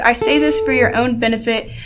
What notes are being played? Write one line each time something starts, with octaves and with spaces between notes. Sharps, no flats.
A4